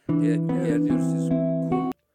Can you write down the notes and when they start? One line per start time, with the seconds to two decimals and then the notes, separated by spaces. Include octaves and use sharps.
0.09 E3 D4
0.49 B3 C4
0.70 D4
0.90 E3 C4
1.31 C4 E4
1.71 C4 F#4